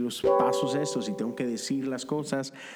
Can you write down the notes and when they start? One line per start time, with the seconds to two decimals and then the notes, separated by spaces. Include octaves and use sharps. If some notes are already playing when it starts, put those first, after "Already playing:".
0.24 G4 B4 C#5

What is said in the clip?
los pasos esos y tengo que decir las cosas